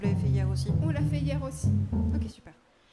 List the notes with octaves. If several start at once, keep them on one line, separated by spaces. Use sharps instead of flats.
G2 C#3 E3 F#3
E2 C3
F2 A2 D3 E3
D2 A2 D#3 D4
G2 C#3 G#3
E2 G3 A3 A#3